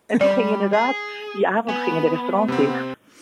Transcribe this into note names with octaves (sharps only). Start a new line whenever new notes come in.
G3 D5
G#4
B3 G#5
C3 C4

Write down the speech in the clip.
En toen gingen inderdaad, die avond gingen de restaurants dicht.